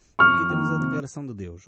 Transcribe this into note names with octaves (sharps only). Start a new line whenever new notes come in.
F2 C#6 F6
D#3 A#3
C3